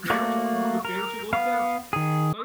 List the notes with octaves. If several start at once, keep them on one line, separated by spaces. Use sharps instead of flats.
A3 A#3 F#4 D5
A#4
B3 F5
D#3 G#4